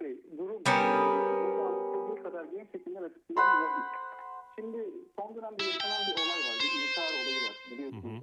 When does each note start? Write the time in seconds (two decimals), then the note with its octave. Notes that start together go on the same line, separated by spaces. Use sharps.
0.66 G3 B3 C#4 A#4
3.37 C5 F#5 B5 C6
5.60 E4
5.80 G5
6.17 C#5
6.60 C5